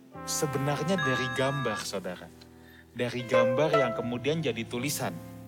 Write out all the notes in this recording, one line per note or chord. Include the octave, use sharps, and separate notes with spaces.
C4
D6 G#6
E4
C5
E5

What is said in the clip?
sebenarnya dari gambar saudara. Dari gambar yang kemudian jadi tulisan.